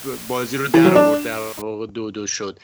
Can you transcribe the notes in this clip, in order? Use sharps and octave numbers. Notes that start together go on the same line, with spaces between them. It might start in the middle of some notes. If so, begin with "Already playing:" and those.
E3
F#3
D4